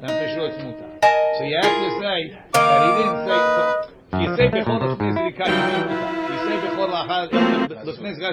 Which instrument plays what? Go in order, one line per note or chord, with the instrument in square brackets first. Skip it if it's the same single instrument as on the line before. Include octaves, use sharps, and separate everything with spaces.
[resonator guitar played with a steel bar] D#4
A#4 D#5 G#5 A5
E4 F4 G#4 A#4
[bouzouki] D#3 A#3 F5 [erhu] D6
[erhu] B4 [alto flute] D#5
[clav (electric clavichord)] F#2
F3
C2
A3
A#2
C3
G#2
E4
[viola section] E3 F#3 G3 D#4 F4 G5
E4 F4 B4
F3 F#3 A3 A#3 C4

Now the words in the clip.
then for sure it's mutar. So you have to say that he didn't say. If you say bechor lefnezerika, you mean mutar. If you say bechor lefnezerika,